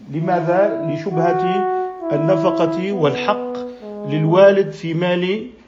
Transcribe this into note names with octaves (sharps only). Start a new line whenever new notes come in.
E4
F#4
E4
B3
G#3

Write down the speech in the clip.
لماذا؟ لشبهة النفقة والحق للوالد في مال